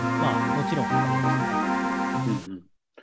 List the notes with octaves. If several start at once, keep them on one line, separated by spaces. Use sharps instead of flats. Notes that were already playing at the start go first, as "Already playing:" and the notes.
Already playing: A#2 C4 F4
A#3
G3
A#3
C3 D#4 G4
G4 C5
A#3
D#4 G4
G3 F4
D#4
A#3 C4 F4
G3
C3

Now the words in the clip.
まあ、もちろんありますね。うんうん